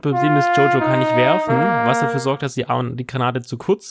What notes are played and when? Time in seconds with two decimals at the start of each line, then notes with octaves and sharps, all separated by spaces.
0.12 F4
0.81 D#4
1.49 A#3